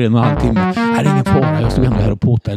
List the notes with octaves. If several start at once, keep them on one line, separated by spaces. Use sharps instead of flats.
D3
B1
F#3
A#3
G3
G3
D#3
G1
F#1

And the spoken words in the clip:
en och en halv timme. Är det ingen fara, jag stod ändå här och påtade